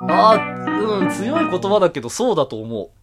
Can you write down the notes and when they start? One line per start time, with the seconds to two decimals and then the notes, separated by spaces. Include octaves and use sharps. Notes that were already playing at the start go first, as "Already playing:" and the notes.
Already playing: B2 F#3
0.09 D#4 D#5
0.31 B2 F#3 D4 D5
0.67 D#4 D#5
1.00 A#2 G3 D4 D5
1.35 D#4 D#5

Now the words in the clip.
ああ、うん、強い言葉だけどそうだと思う。